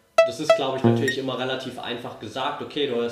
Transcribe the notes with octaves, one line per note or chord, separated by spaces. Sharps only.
E5
E5
A#2
A#6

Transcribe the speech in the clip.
das ist, glaube ich, natürlich immer relativ einfach gesagt, okay, du